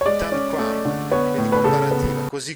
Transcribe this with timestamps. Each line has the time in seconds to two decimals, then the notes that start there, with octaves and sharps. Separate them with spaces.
0.01 C#5
0.06 G#3 D5
0.32 C#4
0.59 A3
0.85 D3
1.11 B3 C#5
1.38 A2
1.52 B4
1.64 C#3 A4
1.91 B3